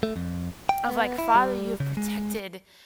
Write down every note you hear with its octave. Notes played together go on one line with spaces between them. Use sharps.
A3
F2
G5
B3
E4
G3
C#3
G#3